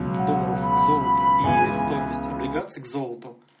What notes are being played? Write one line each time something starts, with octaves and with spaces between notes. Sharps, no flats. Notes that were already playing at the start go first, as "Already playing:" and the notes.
Already playing: C#2 B2 F#3
F#5
B5
C#2 C#3 E3 B3 G#5